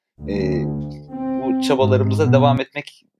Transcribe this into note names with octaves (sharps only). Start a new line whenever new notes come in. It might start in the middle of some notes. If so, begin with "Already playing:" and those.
D2
C4
G#2
B2